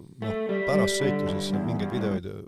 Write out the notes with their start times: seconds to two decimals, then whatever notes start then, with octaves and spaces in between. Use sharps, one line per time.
0.22 A3
0.49 G3
0.74 G3
1.01 D3
1.27 G2
1.53 E2
1.79 G2
1.96 A2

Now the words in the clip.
noh, pärast sõitu siis seal mingeid videoid,